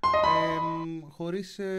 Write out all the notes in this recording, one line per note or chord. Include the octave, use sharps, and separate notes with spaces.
C6
D#5
B5